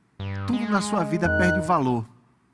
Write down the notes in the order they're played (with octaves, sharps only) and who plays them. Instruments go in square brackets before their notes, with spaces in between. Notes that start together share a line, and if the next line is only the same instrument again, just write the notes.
[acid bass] G2
G#3
[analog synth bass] F2 [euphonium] D#3 [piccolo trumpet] F#6